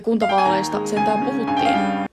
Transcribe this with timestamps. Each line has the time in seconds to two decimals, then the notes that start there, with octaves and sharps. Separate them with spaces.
0.22 F5
0.29 G5
0.38 G#5
0.45 D#2 A#5
0.72 G#3
0.96 C#3 G#5
1.21 C#4
1.47 G2 G#5
1.57 G5
1.65 F5
1.72 G3 G5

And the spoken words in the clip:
kuntavaaleista sentään puhuttiin